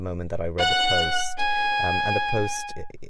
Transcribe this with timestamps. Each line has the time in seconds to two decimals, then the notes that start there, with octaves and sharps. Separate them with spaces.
0.58 F#5 F#6
1.38 G#5